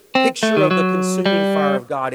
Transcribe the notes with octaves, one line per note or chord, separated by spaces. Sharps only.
C4
A3
D#3
F#3
G3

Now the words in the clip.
picture of the consuming fire of God.